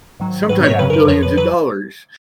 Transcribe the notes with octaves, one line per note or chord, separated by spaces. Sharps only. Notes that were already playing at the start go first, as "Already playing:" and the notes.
G#2 D#3 F#3
G#2 D#3 F#3 B4
C#5
F#2 C#3 F#3 B4
A#4
B4
F2 F3 C#5
B4
F#3 B4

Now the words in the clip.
sometimes Yeah. millions of dollars.